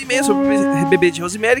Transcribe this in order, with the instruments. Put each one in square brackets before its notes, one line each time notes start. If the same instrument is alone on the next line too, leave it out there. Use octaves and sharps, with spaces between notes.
[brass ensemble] C#4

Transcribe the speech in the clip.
e-mail sobre o bebê- de Rosemary,